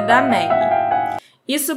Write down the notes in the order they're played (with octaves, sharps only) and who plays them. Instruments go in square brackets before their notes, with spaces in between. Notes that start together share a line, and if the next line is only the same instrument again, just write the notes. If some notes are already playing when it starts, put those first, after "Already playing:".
Already playing: [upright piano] A2 F#3 D#5 F5
E5 F#5
F5 G5
E5 F#5
G#5
F5 G5
F#5 G#5